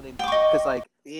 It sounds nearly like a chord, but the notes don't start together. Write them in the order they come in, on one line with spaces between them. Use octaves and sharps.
G5 D6 C#6 D#5